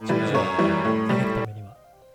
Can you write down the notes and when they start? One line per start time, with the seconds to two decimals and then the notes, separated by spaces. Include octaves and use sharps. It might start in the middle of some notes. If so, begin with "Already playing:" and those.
Already playing: A2
0.09 E3 G3 B4
0.34 F#2 C#5
0.58 E3 G3
0.85 A2
1.09 G3